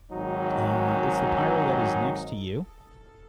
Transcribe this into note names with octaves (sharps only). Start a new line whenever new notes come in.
G#1 F#3 D#4